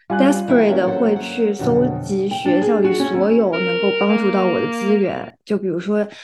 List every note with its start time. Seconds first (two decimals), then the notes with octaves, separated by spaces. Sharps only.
0.10 G3 F4 G#5 F#6
0.48 D#3 E4
0.69 F#3 A#3 C#4
0.87 A4 C5 F#5
1.16 F#5
1.59 F2 B2 D3 F#3
2.31 G5
2.45 D4
2.62 G#4
2.85 F#4
2.99 C#4
3.13 D#2
3.53 A#4
4.09 A#3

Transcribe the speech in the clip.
desperate 的会去搜集学校里所有能够帮助到我的资源，就比如说